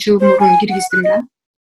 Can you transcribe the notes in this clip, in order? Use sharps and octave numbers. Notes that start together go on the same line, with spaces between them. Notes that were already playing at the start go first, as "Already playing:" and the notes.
C5
G#5
F#5
F#6
D#5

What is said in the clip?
жыл мурун киргиздим да